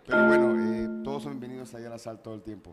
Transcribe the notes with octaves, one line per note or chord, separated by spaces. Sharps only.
A3 F4 D#5 F6